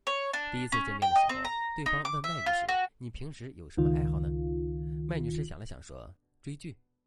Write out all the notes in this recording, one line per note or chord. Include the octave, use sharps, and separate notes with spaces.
C#5
D4
C#4
G5
D#5
C4
A#5
D#4
D6
E5
F4
F#4
C#2 D#3 F4